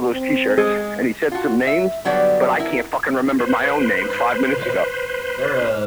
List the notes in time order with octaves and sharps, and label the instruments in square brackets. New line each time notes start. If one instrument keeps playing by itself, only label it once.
[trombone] C4
[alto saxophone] G#3 [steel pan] G#4
[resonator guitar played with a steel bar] F4 F#4
E5
D3 F#3 G3 B3 F#4 D5
E4 A#4
[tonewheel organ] B4 C5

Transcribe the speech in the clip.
those T-shirts, and he said some names, but I can't fucking remember my own name five minutes ago. They're uh,